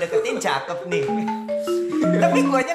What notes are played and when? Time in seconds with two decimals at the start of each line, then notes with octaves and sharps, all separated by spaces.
0.68 C5
0.92 G#4
1.08 A3
1.28 A5
1.49 D5
1.67 F4
1.92 D#4
2.04 F3
2.21 C#5
2.32 C#4
2.45 C#6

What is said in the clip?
deketin cakep nih. Tapi guanya